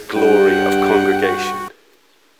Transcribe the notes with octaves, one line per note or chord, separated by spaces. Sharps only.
G2 F#5 G5
F#4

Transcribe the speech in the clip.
glory of congregation.